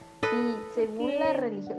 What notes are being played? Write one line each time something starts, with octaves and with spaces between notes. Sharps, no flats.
A4 B4 D#5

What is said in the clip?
si según la religión,